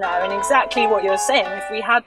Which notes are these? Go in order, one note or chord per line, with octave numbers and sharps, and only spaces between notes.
A3 C4 E4 A#4
B4
C5
B4
C5
B3 E4 G#4
C#5
D4 G4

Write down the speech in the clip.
there. And exactly what you're saying, if we had